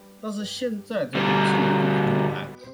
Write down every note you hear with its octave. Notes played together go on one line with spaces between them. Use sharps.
D2 G3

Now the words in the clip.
但是现在这种自媒体平台